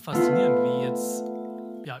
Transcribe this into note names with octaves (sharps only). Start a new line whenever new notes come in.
A3 B3 F4